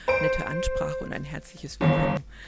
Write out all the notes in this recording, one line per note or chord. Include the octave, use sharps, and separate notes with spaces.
C5 D7
G1 E2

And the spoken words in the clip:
nette Ansprache und ein herzliches Willkommen,